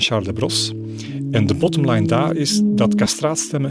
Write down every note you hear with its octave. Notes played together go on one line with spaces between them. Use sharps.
A2
C#3
E3
G#3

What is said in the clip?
Charles de Bros. En de bottomline daar is dat castraatstemmen